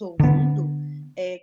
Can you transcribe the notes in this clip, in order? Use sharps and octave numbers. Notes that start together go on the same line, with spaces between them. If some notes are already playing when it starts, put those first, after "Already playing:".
D3 B3